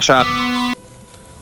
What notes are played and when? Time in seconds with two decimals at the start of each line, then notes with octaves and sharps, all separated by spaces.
0.09 E6
0.19 B3 D6
0.38 C6
0.56 B5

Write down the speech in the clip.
chat.